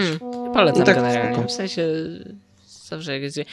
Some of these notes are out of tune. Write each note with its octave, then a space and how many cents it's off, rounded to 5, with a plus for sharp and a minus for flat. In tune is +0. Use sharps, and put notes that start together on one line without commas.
B3 -25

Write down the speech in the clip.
Mm, polecam No tak, generalnie. spoko. W sensie zawsze jak jest...